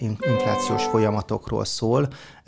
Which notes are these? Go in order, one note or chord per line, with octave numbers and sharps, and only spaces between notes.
G2 F#3 B3 C5
A4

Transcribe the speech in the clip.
inflációs folyamatokról szól